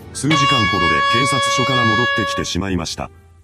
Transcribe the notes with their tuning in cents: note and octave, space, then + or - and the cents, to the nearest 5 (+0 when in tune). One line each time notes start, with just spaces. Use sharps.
C#5 +15